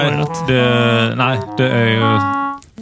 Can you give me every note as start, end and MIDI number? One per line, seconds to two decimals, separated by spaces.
0.04 0.28 50
0.29 0.47 52
0.57 1.04 57
1.22 1.42 48
1.46 1.67 44
1.69 2.00 55
2.01 2.53 61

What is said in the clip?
nej. Det, nej, det är ju... eh,